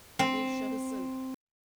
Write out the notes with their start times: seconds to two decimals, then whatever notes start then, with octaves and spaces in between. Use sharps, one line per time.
0.19 C4